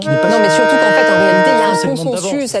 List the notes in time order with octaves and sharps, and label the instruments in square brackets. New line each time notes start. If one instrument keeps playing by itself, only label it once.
[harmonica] D#4 A#4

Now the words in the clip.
Qui pas non, mais surtout qu'en fait, en réalité, il y a un consensus à